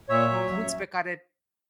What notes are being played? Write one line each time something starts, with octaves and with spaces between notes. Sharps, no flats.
A#2 C#5 E5
F#3
F#2